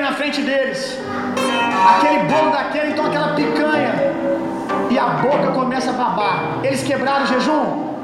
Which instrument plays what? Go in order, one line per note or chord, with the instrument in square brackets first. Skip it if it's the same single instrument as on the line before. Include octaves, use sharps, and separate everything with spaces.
[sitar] C5
A#3
F#3
C3
[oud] E5
F4 G4
E3
A3 A#3 E4
C3 F#4
C#4
[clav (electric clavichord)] G3 C#4 D4 G4 C5 D5
G#3 C4
D2 F5 F#5 A#5
D#3 E3 G3 C4 C#4 D#4
D#3
[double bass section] B2 D3 C#4 [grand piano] A#4 D7
[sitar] A2